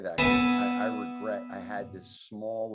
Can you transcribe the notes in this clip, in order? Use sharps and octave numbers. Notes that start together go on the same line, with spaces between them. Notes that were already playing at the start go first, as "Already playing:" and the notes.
B3 B4 E5 G#5 A5 D#6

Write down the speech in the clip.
that because I, I regret I had this small